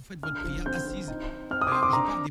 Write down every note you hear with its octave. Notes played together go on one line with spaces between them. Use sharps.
D3 F6
F3
C4 G6
C4
D#4
D#4
C4 F6
D#6
D6
C4 C6
D6
D4 A#5